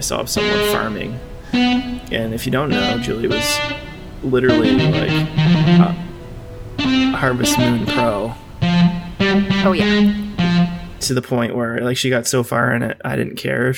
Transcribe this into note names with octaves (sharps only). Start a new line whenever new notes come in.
G#3
B3
B3
D4
D#4
C4
D#3
D#3
D#3
D#3
F3
D#3
F3
D4
C4
D4
D#4
D4
F3
G3
G3
G#3
F3